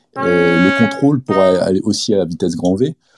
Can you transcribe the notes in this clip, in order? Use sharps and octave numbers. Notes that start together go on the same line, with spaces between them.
C#4
D#4